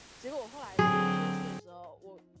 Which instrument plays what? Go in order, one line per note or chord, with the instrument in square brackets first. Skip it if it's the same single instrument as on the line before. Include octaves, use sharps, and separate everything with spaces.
[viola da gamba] D3 F#3 C4 [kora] G#4